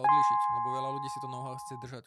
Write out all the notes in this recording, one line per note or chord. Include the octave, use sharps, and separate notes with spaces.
G#5 C6